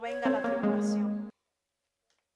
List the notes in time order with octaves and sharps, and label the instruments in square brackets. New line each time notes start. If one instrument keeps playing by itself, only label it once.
[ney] C#5
[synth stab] C4
A#3
G#3